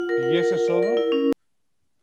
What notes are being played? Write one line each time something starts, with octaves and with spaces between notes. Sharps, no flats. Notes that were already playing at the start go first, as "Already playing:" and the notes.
Already playing: F4 F#5
A#4
F#5
A#4
A#4
D5
A#4
E4
C#4